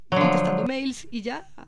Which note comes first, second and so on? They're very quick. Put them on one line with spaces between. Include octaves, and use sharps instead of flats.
F#3 D3 F3